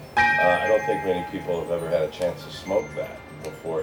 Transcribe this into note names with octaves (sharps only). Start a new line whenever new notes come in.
G#5 G6 A#6 D7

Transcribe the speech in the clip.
Uh, I don't think many people have ever had a chance to smoke that before